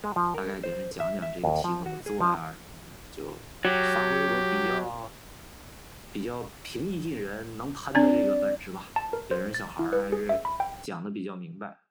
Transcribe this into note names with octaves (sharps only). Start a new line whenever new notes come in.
G#3
F3
A#4
C5
E5
E5
D#2
F3
F#4
G#4
F3
F#3 G4
C4 D4 D5
A5
A#4
C5
A6
E4
B4
G#4
E5
B5
G5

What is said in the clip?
大概给人讲讲这个题怎么做呀什么的，就发挥我比较。比较平易近人、能喷的这个本事吧，给人小孩还是讲的比较明白。